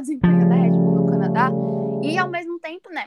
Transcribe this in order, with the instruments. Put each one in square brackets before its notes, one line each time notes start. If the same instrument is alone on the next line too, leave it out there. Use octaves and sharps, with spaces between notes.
[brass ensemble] C#3 G3 A3 [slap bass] F3